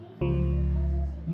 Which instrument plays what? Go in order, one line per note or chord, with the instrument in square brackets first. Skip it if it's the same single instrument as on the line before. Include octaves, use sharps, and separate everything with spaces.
[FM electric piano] C#2 F3